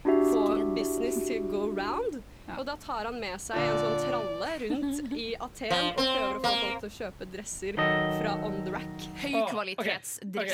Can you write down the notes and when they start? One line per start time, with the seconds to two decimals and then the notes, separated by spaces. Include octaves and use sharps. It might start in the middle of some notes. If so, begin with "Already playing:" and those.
0.05 D4 E4 F#4 G4 E5
3.53 A#2 D3 D5
5.70 F3
5.98 C4
6.44 A#3
7.77 D#3 F#3 A4 D#5